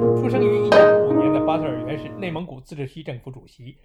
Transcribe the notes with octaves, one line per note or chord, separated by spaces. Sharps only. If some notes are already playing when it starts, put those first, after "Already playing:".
Already playing: A#2 G#3
G#3
G#3 D#4
D#4